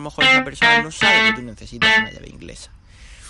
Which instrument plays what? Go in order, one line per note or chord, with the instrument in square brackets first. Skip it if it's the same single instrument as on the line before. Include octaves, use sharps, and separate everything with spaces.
[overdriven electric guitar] C4
A#3
A3
A3